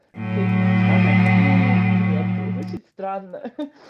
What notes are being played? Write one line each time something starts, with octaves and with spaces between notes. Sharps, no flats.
A2 F#3